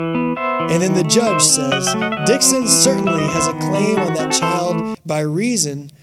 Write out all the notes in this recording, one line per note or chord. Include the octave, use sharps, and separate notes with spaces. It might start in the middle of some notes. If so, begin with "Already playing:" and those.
Already playing: E3
B3
B3 C5 E5
E3
D#3
A3
D#3 C5 E5
C4
F#3 D#5 F#5
E5 G5
A3
D#5 F#5
E5
F#3 D#5 F#5
C4
E3
G3
E3 E5
D#5
B3 C5 E5
D#3
G3
D#3 F#4 A4
F#4
C4 F#4
F#4 A4
E3 A4 C5
A3